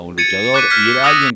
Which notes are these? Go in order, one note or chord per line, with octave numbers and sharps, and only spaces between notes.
G#6 A6 C#7 D#7
D6 F#6 B6 D#7
F6 G#6 B6
D#6 E6 F#6 A#6 C#7 D#7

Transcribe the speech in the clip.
un luchador y era alguien